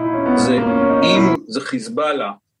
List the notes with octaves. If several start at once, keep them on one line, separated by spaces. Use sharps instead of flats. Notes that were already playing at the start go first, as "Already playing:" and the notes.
Already playing: A#2 D#4 E4
C#4
B3
A#2
A#3
C#4
C#4
D#4
D#4
B2 E4